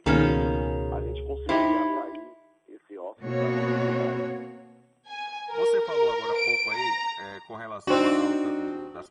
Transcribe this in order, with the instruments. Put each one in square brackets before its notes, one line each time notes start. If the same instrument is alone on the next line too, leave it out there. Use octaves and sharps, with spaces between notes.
[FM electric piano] C#2 G#4 [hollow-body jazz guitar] B2 A#3 [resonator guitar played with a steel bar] D#3 C#4
[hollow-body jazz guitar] D#4 G4 C5 [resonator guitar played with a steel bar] E4
[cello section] B2 A#3 C4 F#4 C#5
[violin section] G#5
A#4
A#4
D7
A#5
[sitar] C4 F#4 [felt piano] D4 D#4